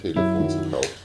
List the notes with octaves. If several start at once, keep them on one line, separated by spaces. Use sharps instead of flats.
F#2 E4
D#3 F#3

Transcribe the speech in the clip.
Telefon zu kaufen.